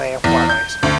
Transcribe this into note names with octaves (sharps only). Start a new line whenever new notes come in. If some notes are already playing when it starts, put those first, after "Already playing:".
E2
G6
D2